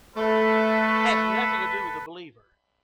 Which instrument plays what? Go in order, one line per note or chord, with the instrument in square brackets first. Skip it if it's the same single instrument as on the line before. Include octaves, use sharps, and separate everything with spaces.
[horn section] A3 [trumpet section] A4 B4